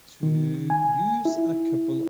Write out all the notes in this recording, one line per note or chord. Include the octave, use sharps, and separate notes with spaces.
D#3
G#5
E4